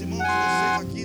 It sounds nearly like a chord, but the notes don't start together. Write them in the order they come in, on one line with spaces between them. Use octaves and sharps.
F#5 G#5 C6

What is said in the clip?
irmãos, vocês aqui